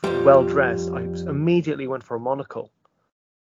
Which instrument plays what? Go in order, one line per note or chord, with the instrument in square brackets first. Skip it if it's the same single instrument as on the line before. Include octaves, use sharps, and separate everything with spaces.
[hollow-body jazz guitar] F2 G3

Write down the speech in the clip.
well dressed, I immediately went for a monocle.